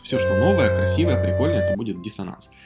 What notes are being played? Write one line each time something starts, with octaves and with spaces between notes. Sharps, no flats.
F#2 C5
D5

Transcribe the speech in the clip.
Все, что новое, красивое, прикольное, это будет диссонанс.